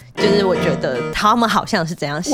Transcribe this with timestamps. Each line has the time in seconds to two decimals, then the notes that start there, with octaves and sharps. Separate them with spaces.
0.18 F2 C3 D#3 G3 A#3
0.55 F2 C3 D#3
0.95 D#3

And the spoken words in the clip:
就是我觉得他们好像是这样想。